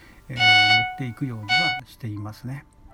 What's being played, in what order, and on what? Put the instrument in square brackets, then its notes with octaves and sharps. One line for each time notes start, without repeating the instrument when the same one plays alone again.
[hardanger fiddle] F#5
F#5